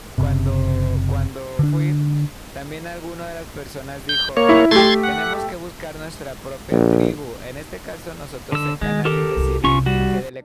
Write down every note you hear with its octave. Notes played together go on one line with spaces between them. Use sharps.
F#1 C3
D3 D4
G6
A#3 C#5
E4
A3 G4 C6 G#6 A6
F#5
A#1
D3 E6
D#3 G#3
G4 A4 A#4
C2 E4
C2 C#4 F4 C#6
G3 F#4